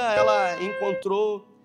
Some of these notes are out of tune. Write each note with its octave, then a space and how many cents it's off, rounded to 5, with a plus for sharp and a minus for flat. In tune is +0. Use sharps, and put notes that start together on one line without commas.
C5 +10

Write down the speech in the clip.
ela encontrou